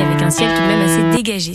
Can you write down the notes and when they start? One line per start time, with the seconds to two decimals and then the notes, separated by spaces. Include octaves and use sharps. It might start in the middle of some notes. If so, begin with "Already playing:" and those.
Already playing: D3 E4
0.38 E3 E4